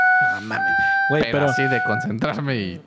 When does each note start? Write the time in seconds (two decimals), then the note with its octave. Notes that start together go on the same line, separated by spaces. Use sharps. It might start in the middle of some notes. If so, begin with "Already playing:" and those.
Already playing: F#5
0.58 G5
1.43 F#5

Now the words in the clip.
Ah, mames. Güey, pero, pero... así de concentrarme y...